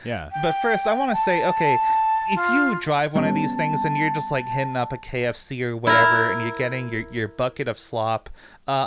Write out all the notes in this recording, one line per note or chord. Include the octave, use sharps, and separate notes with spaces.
G5
A5
F4
G3 B3 C#4 A5
E4 A#4